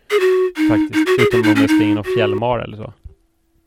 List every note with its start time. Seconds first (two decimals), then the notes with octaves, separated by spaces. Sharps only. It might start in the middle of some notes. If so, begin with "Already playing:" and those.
0.11 G#4
0.20 F#4
0.57 D#4
0.94 D#4
1.06 F#4
1.19 G#4
1.31 F#4
1.43 D#4
1.56 C#4
1.68 D#4
2.05 F#4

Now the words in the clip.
Faktiskt. Utom om jag springer någon fjällmara eller så.